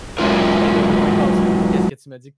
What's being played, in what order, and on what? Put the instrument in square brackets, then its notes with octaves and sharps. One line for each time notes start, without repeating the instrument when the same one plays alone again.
[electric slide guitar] F#3 G#3 C#4 E4 F4 A#4